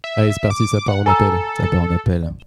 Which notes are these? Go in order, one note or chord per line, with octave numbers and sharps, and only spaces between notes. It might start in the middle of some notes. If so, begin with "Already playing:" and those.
E5
D6
F#5
A4 G#5 A#5 E6
A4